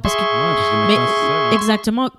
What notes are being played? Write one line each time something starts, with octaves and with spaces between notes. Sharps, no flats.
G#4 E5 C6 C#6